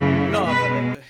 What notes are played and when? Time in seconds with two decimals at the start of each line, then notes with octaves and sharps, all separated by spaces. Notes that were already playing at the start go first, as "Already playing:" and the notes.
Already playing: F#2 C#3 E3 A3
0.46 B2 G#3 B4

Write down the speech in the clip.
לא, אבל